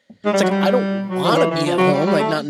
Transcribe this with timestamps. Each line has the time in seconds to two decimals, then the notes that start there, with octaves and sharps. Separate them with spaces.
0.24 G#3
0.33 G3
0.41 F#3
0.49 G3
1.08 F#3
1.21 F3
1.30 D#3
1.35 E3
1.49 E3
1.64 F3
1.77 F#3
1.91 G3
2.04 G3
2.18 A3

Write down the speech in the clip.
it's like I don't want to be at home, like not Mhm.